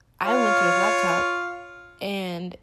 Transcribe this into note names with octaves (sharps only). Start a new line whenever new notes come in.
F4 C#5 F5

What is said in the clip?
I went through his laptop, and